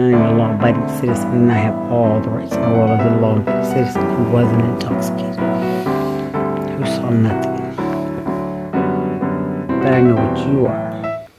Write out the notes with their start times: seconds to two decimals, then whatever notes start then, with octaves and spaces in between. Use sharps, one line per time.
0.12 E1 D2 D3 A3 C4 D5
0.60 E1 D2 D3 A3 C4
1.08 A1 G2 E3 B3
1.51 F#5
1.55 A1 G2 E3 B3 E5
2.03 F#1 F#2 E3 A3 C4
2.51 F#1 F#2 E3 A3 C4 D5
2.63 D5
2.75 F#5
2.87 F#5
2.99 C2 B2 G3 B3 E5
3.47 C2 B2 G3 B3 E5
3.71 F#5
3.95 G1 F#2 E3 G3 B3 G4
4.43 G1 F#2 E3 G3 B3
4.91 B1 A2 F#3 B3
5.38 B1 A2 F#3 B3 E4
5.62 F#4
5.86 D2 D3 G3 C4 G4
6.34 D2 D3 G3 C4 A4
6.82 C2 C3 E3
7.29 C2 C3 E3 F#4
7.78 D2 D3 F#3 E4
8.25 D2 D3 F#3
8.73 F#2 D3 G3 B3 F#4
9.21 F#2 D3 G3 B3
9.69 E2 B2 G3 C4 E4
9.81 F#4
9.93 F#4
10.05 E5
10.16 E2 B2 G3 C4 G5
10.65 B1 A2 E3
11.04 E5